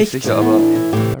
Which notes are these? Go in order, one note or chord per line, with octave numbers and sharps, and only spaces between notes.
A2 E3
B3
D4
E4
A2 E3 G4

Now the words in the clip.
nicht sicher, aber Hellfire Radio.